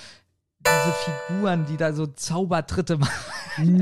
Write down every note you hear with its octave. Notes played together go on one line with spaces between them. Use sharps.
B4 D5 E5 A5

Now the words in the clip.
diese Figuren, die da so Zaubertritte machen.